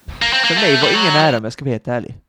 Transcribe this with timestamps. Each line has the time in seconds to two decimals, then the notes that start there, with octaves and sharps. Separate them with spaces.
0.22 A#3
0.33 C4
0.44 A#3
0.57 A3
0.83 G3
0.94 F#3